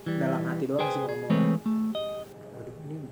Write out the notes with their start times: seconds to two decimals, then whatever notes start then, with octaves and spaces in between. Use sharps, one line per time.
0.06 E3 G3
0.79 G#4 B4 C5 G5 G#5
1.09 G#4
1.30 E3 G#3 A3 C4 B4 C#5
1.66 A3
1.95 D#5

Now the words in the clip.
dalam hati doang sih ngomong. Waduh ini